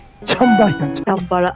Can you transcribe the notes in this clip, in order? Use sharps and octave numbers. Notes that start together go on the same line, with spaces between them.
G#3
F#3
C#3 E3 F#5
C#3 E3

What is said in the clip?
チャンバリアン、チャンチャンバラ。